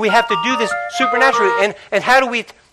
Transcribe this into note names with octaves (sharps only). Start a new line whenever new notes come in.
A#5 F6
A#5 D6
D5 D#6
F5 F6
F5
D#6
A#4
A#4 D6